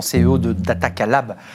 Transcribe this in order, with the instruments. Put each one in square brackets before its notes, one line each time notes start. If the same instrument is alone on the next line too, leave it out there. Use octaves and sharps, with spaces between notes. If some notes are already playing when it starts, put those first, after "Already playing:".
[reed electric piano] F2